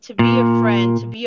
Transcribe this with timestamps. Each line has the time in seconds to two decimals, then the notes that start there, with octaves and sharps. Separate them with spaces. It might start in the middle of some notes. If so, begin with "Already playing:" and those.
0.19 A#2